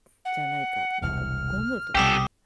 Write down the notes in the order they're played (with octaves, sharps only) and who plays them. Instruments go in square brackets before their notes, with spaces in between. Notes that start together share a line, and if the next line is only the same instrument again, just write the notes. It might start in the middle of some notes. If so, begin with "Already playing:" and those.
[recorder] F#5
[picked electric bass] E1 C2 [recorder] F6
[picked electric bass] B1 C3 G3 [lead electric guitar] G4 A4 [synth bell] G5 D6 D#6